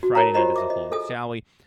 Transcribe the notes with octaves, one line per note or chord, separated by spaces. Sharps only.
F#4
A#4 C#5 A5 A#5
F4 G4 C5 D#5 A#5
E5 D6
D#5
G#4 A4 G#5 D#6